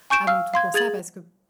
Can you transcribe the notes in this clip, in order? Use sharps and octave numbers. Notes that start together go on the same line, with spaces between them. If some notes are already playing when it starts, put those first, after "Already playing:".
G#5 C#6 G6 D7 E7
F5 E6 F6
F5 C6 G#6
G#4 G#6 A6 F#7